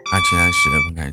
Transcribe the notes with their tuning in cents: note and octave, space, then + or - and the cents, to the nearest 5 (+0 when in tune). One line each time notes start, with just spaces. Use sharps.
D6 -30